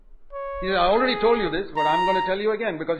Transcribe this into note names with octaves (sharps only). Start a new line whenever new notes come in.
C#5
G#4
A#5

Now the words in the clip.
He said, I already told you this, but I'm going to tell you again because